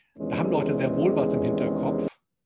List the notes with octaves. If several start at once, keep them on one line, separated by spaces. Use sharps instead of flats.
E2 C3 D#3 G#3 C#4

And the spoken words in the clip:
da haben Leute sehr wohl was im Hinterkopf